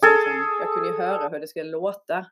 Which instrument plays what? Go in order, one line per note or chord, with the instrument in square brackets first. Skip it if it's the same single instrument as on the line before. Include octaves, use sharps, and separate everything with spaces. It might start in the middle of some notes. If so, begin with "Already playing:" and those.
[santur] G#4 A4